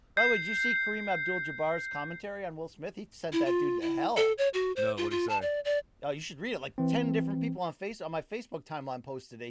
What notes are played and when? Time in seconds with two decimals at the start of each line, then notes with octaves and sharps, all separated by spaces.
0.17 G6 C7
3.33 E4
3.46 F4
3.81 E4
4.17 A4
4.38 C#5
4.54 F#4
4.76 C5
4.98 F4
5.11 F4
5.29 A5
5.42 D5
5.65 D5
6.78 E3 C4